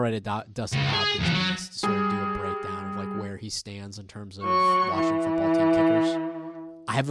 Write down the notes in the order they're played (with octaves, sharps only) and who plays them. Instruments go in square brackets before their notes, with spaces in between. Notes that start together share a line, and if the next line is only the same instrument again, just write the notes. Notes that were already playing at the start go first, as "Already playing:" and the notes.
[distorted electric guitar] C#2
G#4
E2 F3
F#3
[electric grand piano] G3 G#4
[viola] F#3 C#6
E3